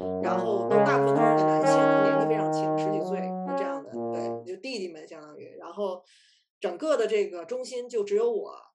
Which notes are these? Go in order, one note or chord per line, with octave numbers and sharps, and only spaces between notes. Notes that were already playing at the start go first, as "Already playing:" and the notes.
Already playing: F#2
A#2 F#3
C#3 G#3
D#3 A#3
D#3 C#4
D#3
F#3
C#4
A#2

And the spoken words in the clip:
然后都大部分都是男性，然后年纪非常轻，十几岁的这样的，对，就弟弟们相当于。然后整个的这个中心就只有我